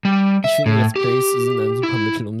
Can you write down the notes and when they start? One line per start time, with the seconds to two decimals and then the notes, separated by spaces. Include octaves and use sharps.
0.05 G3
0.44 E5
0.66 A2
0.96 G4
1.83 E4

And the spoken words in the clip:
ich finde, Let's Plays sind ein super Mittel, um